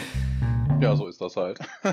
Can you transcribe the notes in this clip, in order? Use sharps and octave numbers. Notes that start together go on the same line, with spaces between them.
C2
A#2
D3 A#3 C4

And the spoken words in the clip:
Ja, so ist das halt.